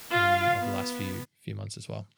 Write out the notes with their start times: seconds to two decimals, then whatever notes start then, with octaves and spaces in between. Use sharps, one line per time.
0.11 F4 F5
0.61 B3